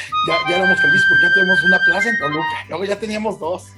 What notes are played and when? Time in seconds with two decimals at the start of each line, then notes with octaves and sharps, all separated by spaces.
0.12 D#6
0.29 C6
0.45 G5
0.62 G6
0.77 G6
2.00 C7
2.06 A#6
2.22 D#6
2.31 C6
2.38 A#5